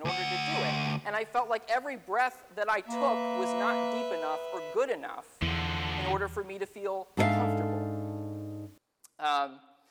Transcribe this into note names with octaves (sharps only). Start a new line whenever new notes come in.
D2 F#5
A#3 B4 E5
E2 D3 F3
G#2 D4 A4 B4 E5 F5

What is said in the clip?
order to do it. And I felt like every breath that I took was not deep enough or good enough in order for me to feel comfortable. Um,